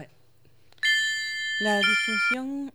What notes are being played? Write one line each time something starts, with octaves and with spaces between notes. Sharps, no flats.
A6 C7 G7
F6 D7 G7